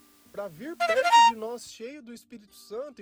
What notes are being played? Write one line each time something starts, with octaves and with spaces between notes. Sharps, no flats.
F5
E5
C5
F5
A#5